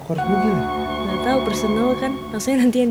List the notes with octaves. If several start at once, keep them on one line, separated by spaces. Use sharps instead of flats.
D2 F#5 C#6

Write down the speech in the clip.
aku harus bugil ya? Nggak tahu personal kan. Maksudnya nanti yang